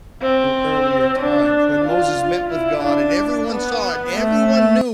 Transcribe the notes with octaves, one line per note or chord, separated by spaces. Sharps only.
C4
D4
F4
E4
D4
B3
A3